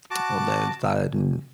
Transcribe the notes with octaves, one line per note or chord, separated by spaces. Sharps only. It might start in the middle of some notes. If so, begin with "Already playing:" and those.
F#4 A5 D6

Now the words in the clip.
Og det, det er